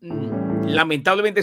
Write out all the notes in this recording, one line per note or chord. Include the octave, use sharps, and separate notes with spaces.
A2
E3 G3 C#4
A2